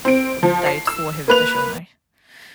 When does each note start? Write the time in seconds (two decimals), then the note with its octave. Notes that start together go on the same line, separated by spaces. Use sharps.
0.05 C4 D7
0.43 F3
0.66 C7
0.87 E6
1.28 A#3 B4 F7